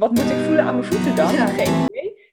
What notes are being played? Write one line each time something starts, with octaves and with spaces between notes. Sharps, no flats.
B2 G3 B3 D#4
B2 F#3 B3 D#4
E4
F#4
F#4
G4
A4
E3 A3 C4 B4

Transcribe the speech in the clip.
Wat moet ik voelen aan mijn voeten dan? Ja. Geen idee.